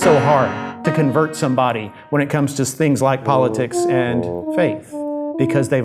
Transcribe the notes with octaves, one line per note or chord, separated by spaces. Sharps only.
F#2 C#3 A#3 F#5 A#5
D#4 D#5
A2
F4
F2
D#4
D4
E4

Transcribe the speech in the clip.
so hard to convert somebody when it comes to things like politics and faith, because they've